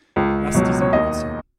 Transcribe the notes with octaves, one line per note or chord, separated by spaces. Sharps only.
C#2
B2 F#3
C#5
D#2 D#5